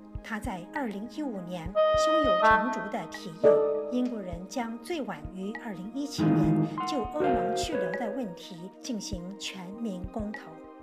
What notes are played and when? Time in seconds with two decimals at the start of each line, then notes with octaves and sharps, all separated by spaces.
1.76 D#5
2.43 A3
3.44 A4 D5 D#5
6.18 D#3 E3 G#3 D#4 F4
6.78 F#5 C6
7.20 F#4 A#4 C5 F5
7.72 B4 C#5